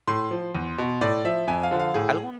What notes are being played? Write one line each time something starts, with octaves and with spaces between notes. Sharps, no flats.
A2 C6
F3
E2
B2
A2 D5
F3 E5
F2 G#5
F5
D3 F3
F5
A2 G#4